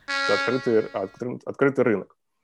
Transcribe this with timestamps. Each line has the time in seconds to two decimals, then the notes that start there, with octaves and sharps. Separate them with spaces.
0.09 C#4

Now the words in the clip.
Это открытый, открытый, открытый рынок.